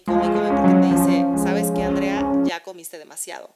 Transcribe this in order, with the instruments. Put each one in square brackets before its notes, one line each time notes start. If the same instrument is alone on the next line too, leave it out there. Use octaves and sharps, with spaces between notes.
[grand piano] F3 [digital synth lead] G#3
[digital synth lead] G#3
[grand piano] C#4
[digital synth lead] F#3
[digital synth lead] F3 [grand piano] C#4
[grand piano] G#3
C#4
C#4